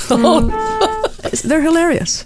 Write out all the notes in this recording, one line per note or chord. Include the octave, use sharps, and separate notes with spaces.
A#3
A4